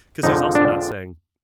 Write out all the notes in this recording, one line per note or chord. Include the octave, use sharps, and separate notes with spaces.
F2 D3 F3 G#3 D#4
D4